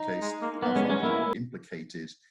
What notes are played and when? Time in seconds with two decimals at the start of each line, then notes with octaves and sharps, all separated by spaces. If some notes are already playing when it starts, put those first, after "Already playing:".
Already playing: D#4
0.21 G#3
0.42 A#3
0.62 A#3 B3
0.75 G#3 C#4
0.90 G#3 C#4
1.03 A#3 E4